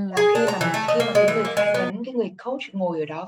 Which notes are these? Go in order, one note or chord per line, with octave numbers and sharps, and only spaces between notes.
G#4
D4
A#5
E3
A3
D#5
A#3
G#3
E3
A#3
G#3
B3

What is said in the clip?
là khi mà khi mà cái người khai vấn cái người coach ngồi ở đó